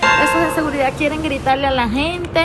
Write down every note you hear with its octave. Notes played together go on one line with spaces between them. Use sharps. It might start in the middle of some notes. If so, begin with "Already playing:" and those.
A#4 C5 C#5 A5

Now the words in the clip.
Estos de seguridad quieren gritarle a la gente.